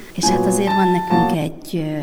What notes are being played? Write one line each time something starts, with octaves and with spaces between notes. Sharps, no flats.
A#2 F#3 B3 G#5
A5
B2 F#3 A#3 A5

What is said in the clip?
És hát azért van nekünk egy